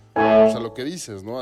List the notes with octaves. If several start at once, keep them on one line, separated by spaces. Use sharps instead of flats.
A2 E4 A4 C#5 G#5